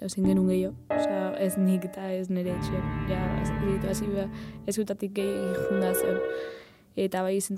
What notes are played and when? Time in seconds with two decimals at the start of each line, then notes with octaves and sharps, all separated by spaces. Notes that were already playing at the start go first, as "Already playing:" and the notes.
0.24 E1 B2 D4
0.90 D4 D#5 E5 G#5
2.45 A1 D#2 D3 A3
5.19 C2 F#4